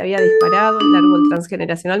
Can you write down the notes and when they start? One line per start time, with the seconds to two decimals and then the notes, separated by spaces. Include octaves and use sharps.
0.18 A4
0.41 D#6
0.80 D4